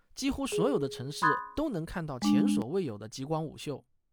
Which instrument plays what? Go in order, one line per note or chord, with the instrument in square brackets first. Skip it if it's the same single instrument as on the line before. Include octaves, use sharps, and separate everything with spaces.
[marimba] G#4
B5 C6 D#6 F#6 G#6 A6
G#3 D4